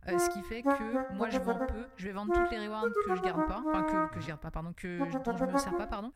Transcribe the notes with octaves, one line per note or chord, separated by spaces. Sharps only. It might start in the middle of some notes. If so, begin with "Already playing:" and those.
F4
C#4
C4
A#3
C4
A#3
C4
F4
A#4
G#4
F#4
F#4
D#4
D#4
C#4
C4
A#3
C4
C#4
F4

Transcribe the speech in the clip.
Euh, ce qui fait que moi je vends peu, je vais vendre toutes les rewards que je garde pas, enfin que, que je garde pas, pardon, que dont je me sers pas, pardon.